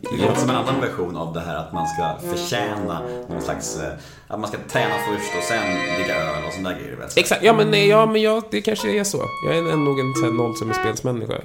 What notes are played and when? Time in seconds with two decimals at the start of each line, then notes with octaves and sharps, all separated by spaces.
0.05 B4
0.19 A2 C3 F3 A#3 C5 A5
0.35 B3 D4 A#4 C5 C#5 F#5
0.48 C#2 A2 E3 B3 C4
0.65 E2 C3 F3 G3 G#3 C4
1.74 G#5
2.22 F3
2.54 G#2
2.96 B2
3.27 A1
3.62 A1
4.71 G#4 A#4 A#5
5.26 F4 C5 D#5 B6 D7
7.45 D#3
8.78 C5 A#5 B5
9.20 C#6
9.72 G5 A#5 D6
10.15 E4 A#4 D6
10.69 F#4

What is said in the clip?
Det låter jag... som en annan version av det här att man ska förtjäna någon slags... Eh, att man ska träna först och sen dricka öl och sådana där grejer. Exakt, ja men, ja, men jag, det kanske är så. Jag är nog en nollsummespelsmänniska.